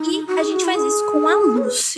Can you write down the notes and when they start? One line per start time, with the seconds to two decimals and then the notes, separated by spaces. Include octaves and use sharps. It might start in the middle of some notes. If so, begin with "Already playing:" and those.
Already playing: D#4
0.27 F#4
0.40 G#4
0.52 F#4
0.64 E4
0.75 G#4
1.57 C#5
1.64 B4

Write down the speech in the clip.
E a gente faz isso com a luz.